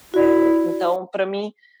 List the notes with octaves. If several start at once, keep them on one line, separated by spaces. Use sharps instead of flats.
E4 F#4 D5